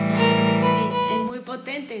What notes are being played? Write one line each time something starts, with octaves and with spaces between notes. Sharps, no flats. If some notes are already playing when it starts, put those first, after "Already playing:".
Already playing: A2 E3 G3
A#4
B4
B4